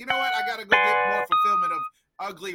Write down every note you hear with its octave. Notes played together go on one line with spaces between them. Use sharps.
F#5
B4 D5 F#5 G#5 C6
D#6